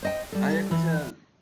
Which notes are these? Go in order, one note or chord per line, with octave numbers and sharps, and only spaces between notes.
C5 D#5 G5
G3 A4
E3